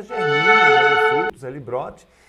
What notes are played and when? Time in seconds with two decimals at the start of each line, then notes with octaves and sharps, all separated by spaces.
0.14 A4 F#5